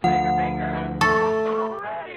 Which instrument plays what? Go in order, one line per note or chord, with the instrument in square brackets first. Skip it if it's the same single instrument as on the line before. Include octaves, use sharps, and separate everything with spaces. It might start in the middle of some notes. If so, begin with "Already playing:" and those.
[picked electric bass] D2 F3 [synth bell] F#5
[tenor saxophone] A3 [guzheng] A4 [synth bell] C#6